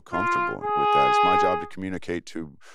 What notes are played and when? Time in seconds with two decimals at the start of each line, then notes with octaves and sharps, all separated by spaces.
0.11 F4
0.61 G#4